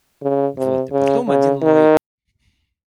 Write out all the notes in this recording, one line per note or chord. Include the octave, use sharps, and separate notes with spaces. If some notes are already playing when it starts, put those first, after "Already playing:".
C#3
C3
C#3
C#3
D#3